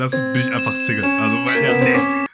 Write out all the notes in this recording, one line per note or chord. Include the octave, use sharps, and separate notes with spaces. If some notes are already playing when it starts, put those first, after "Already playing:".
C4 G#6
G#6
E7
E7
C#4 E7
E7
B6
A#3
B3 E7
C4
C#4 D6